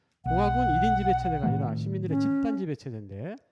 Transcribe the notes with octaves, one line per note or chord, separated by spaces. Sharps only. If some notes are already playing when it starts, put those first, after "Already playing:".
B1 F#5
A2 D#3 A3
C#4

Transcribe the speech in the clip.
공화국은 1인 지배 체제가 아니라 시민들의 집단 지배 체제인데